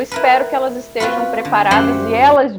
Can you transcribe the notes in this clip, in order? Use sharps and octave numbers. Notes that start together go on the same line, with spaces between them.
E4 A#4 B4
C4 F4 F#4 B4
D3
F#2 G4 C5 E5 F#5 C6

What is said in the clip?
espero que elas estejam preparadas e elas